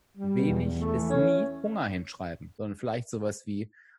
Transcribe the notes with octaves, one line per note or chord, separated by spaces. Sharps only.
G3
B2
E2
E2
A3
E3
C#4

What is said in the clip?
wenig bis nie Hunger hinschreiben, sondern vielleicht sowas wie,